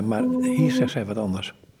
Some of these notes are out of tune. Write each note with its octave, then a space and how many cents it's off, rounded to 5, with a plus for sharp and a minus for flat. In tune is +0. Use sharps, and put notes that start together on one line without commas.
B3 +45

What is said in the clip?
Maar hier zegt zij wat anders.